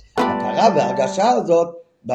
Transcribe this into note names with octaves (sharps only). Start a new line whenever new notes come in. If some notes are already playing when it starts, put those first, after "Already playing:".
G3 A3 B3 F4 G4 B4 D5 A5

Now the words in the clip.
הכרה והרגשה הזאת